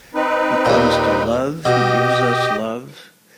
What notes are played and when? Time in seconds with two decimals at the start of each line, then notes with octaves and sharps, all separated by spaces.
0.14 C4 D#4 B4
0.66 D#2 A#2
1.65 B2 G4 D#5